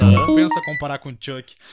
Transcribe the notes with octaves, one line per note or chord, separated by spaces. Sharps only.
G2
C#6
D#4
A#5
B6